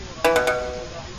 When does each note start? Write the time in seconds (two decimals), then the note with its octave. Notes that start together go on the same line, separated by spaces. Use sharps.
0.24 E3
0.36 B2
0.47 B2